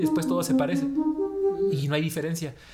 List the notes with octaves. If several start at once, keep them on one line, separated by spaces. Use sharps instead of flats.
D#4
C4
C4
C#4
D#4
G4
G4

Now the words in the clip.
después todo se parece. Y no hay diferencia.